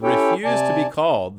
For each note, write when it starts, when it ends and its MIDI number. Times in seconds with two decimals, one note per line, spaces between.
0.03 0.34 61
0.03 0.34 64
0.03 0.34 67
0.03 0.34 69
0.03 0.34 73
0.03 0.34 79
0.45 0.87 48
0.45 0.87 74
0.45 0.87 80
0.45 0.87 81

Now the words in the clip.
refused to be called